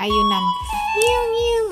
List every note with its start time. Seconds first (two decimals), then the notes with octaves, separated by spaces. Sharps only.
0.10 C#6
0.30 C#6
0.34 B5
0.69 A5
0.74 G#5
0.88 A5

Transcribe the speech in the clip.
ayunan. Nyiung nyiung